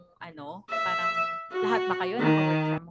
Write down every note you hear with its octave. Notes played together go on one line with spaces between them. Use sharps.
E5
F#4
D#3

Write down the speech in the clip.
ano, parang lahat ba kayo naka-work from